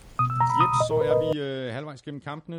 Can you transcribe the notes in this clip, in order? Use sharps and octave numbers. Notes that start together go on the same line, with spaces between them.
B2 D#6
E6
A#5
B5
D#6
A#2 D#5
A#4
B4
D#5